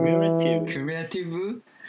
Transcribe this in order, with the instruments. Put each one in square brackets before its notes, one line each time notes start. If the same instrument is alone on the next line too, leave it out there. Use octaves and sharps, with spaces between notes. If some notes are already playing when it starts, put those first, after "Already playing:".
Already playing: [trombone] E3